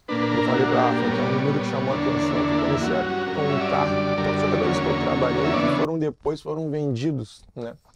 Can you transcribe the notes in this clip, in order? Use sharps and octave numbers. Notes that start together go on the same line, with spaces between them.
A#2 A#3 D4 B4
B4
A#4
E4
A#2 A#3 D4 F#4
F#4
G4
A#2 G3 B3 A#4
C#5
D5
C#5
A#2 G3 B3
E2 D3 A#3 D4
E4
E2 D3 A#3 D4
E4
G2 F#3 C#4 F#4
G2 F#3 C#4 A#4
C#5
E5
D5
F#2 D3 G3
F#2 D3 G3 A#4
D5
D5
C#5
E2 D3 F#3 A#3 C#4
E2 D3 F#3 A#3 C#4
E5
C#3 E3 B3 D4 D5
C#5